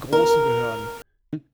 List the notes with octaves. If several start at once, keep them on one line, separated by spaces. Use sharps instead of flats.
A#4